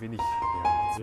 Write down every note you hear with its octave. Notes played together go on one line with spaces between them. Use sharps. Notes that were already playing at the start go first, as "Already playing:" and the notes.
A#5
C6
G#5